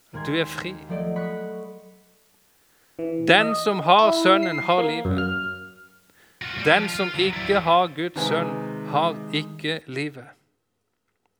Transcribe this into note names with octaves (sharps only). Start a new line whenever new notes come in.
D#2 D#3 G#3 C6 G#6
F3 F#3 A3 A4 D5 D#5
B5 C#6 D#6 F#6 B6 C#7
E3
D#5
E4
C7
A#3
F#2
F6
F4 F#4
G3
F3
F4 F5
D3 F#3
E4 D5
C3 D#3 G#3 B4 G#5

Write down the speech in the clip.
Du er fri. Den som har Sønnen, har livet. Den som ikke har Guds sønn, har ikke livet.